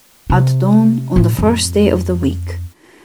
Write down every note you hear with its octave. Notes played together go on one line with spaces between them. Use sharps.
C3
A2 F4
F2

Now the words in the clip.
at dawn on the first day of the week,